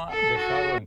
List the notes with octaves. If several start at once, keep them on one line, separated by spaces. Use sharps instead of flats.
A4
F#4